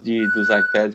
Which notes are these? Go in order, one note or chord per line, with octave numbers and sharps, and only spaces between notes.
F#6